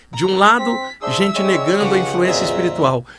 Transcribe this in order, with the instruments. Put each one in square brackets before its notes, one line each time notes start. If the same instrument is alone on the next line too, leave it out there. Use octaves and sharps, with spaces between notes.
[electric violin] A#5
[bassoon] C4 [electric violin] B6
[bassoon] D4 [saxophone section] G#4 C5 [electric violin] E5 E6
[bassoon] G#3 [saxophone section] C4 D4 C#5
[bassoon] C#2 [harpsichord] C#3 G4 [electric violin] F#5 C#6
[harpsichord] F2 A#2 [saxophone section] F#4 G#4 [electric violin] E5 A#5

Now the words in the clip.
De um lado, gente negando a influência espiritual.